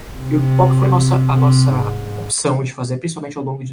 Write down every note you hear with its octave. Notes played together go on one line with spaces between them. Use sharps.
C3
C3
G#2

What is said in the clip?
E qual que foi a nossa, a nossa opção de fazer, principalmente ao longo de